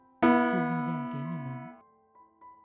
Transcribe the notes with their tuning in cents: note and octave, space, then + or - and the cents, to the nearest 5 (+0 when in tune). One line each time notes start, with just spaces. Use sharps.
B3 -30 E4 +0